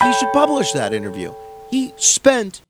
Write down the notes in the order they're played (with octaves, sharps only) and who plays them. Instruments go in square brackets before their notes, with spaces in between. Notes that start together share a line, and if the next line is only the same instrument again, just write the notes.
[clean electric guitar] A4 C#5 E5 G5 B5